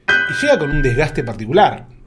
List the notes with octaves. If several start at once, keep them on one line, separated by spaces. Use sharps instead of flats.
F#6 G6 B6 D#7